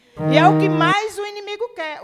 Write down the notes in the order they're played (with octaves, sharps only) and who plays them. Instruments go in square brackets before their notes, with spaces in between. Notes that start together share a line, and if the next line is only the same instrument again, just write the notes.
[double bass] D#3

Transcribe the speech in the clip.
E é o que mais o inimigo quer.